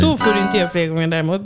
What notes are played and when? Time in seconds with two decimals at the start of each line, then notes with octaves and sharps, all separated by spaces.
0.20 F#2 C#5 F#5 B5 D#6 F#6 G6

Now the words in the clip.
Så får du inte göra fler gånger däremot.